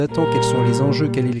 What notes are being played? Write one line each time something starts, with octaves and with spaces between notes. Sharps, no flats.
A#2 G3 A#4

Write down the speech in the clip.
attend, quels sont les enjeux, quel est le